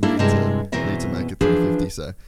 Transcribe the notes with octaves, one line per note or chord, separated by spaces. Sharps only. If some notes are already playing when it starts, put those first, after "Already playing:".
A#3 D4 E4 A4
G2 C3 G#3 E4 A#4 A5
E2 B2 E3 C4 A#4 E5
E3 F3 D4 G#4